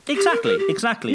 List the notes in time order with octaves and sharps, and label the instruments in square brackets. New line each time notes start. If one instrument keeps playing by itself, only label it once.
[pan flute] G4
A#4
A#4
G4